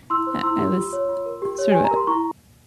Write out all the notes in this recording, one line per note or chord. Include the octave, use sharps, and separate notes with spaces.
E4 C6 E6
C5
E4 C6 E6
G4
F4
C#5
F4
A#4
G4
C#5
G4 G#5
A#5
A#4
C6
E4 A#5 C#6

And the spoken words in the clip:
I, I was sort of a